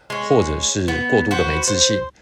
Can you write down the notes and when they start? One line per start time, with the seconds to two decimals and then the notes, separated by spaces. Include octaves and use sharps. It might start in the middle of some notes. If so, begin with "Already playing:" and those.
0.10 G#3 C#4
0.88 B3
1.31 F#4 B4 C5
1.68 C5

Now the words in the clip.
或者是过度的没自信。